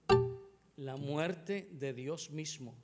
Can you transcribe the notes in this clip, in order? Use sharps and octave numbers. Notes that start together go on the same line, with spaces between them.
G4 A5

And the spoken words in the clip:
la muerte de Dios mismo.